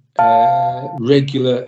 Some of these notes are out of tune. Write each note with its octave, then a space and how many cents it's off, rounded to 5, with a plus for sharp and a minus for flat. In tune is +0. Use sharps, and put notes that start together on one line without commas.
F5 +0 A5 +5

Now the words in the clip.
uh, regular